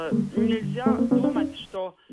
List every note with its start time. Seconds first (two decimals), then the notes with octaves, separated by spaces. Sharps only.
0.11 D3 G3 G#3 A#3
0.36 F#2 G#3 A#3
0.61 D3 G3
0.86 F2 A3 B3
0.99 A#3 C4
1.11 D3 G3 B3 C#4
1.24 C4 D4
1.36 F2 C#4 D#4